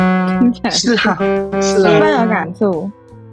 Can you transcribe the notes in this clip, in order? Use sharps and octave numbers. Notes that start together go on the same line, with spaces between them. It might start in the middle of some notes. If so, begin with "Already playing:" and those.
Already playing: F#3
G3
G3
G#3
F#3